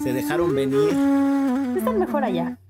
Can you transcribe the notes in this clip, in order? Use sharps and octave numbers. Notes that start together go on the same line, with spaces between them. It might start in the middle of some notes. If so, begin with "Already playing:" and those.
Already playing: D4
F4
G#4
G#4
C#4
B3
C#4
B3
A3
B3
A3
B3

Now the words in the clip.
Se dejaron venir. Están mejor allá.